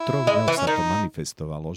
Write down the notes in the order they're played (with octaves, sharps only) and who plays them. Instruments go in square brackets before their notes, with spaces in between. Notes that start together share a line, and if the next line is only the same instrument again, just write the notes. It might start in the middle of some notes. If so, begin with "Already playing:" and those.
Already playing: [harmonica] E4
[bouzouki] G#3
E3
[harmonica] C#4
[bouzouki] D#3 [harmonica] D#4